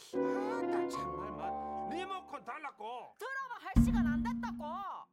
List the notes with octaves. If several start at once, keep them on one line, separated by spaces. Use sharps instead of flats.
D#2 C#4 F#4 B4
B2 D#4 F4
D2 C6 C#6
G5
A#3